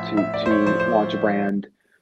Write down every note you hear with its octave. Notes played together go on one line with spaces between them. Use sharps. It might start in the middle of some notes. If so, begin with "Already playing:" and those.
Already playing: A1 F3 E5
A1 E5
D5
A2 C5
C#5
F3 C5
C5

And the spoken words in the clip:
to, to launch a brand.